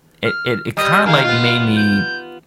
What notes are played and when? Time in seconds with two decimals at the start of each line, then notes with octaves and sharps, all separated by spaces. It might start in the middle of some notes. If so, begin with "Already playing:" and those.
0.25 F6
0.77 G3 D#5
1.06 D#3 G#3 A#3 F5
1.24 B3 F4
1.76 G6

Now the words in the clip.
it it, it kind of like made me